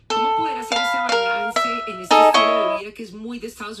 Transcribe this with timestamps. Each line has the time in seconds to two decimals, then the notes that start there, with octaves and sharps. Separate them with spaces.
0.10 A4
0.72 F5 B5
1.09 A#4 F5
1.56 E5
2.11 D#4 G#4 A4 D#5
2.34 E4 C#5 D#5 C#6